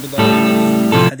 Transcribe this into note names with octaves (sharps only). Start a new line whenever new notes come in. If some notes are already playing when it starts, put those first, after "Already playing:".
A2 G3 A4
C3 F3 A4